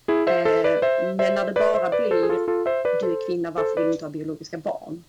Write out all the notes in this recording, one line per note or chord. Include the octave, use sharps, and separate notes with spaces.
E4 G#4
C5 E5
A4 C5
B4 D5
C5 E5
C5 E5
B4 D5
C5 E5
B4 D5
A4 C5
G#4
F4 A4
F4 A4
C5 E5
B4 D5
A4 C5
A4 C5
B4 D5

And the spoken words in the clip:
Eh, men när det bara blir du är kvinna, varför vill du inte ha biologiska barn?